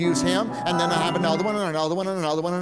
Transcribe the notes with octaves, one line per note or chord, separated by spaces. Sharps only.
C3 C#4 D4 E4
B2 G#5
E5 G5 B5 D#6 E6 F#6
D3 F#3 G3 F4 F#4 B5
C#3 G3 F7
C7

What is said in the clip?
use him, and then they'll have another one, and another one, and another one, and